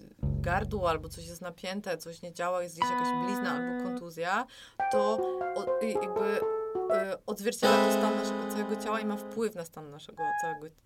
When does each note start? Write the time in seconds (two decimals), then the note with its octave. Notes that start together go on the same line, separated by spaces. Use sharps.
0.23 F#1 C#2
2.82 B3 B5
4.80 G5
4.93 C5
5.18 F#4
5.41 F5
5.67 C5
5.95 G#4
6.16 A4
6.42 A4
6.75 F#4
6.90 E5
7.63 G#3 C4 E4 A4 B4 E5
10.19 G#5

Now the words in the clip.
gardło, albo coś jest napięte, coś nie działa, jest gdzieś jakaś blizna albo kontuzja, to jakby odzwierciedla to stan naszego całego ciała i ma wpływ na stan naszego całego